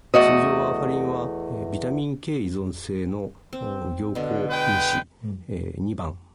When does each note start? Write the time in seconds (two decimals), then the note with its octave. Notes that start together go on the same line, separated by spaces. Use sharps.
0.14 E2 A3 F#4 D#5
3.53 C4
4.15 B2 D3
4.50 G#3 B4 G5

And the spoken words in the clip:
通常ワーファリンは、えー、ビタミン K 依存性の凝固因子、うん、えー、2番